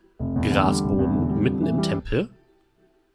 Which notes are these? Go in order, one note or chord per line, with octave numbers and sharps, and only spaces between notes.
F1
E2
D3
G3
F1
E2
D3
G3
F2
E3
G3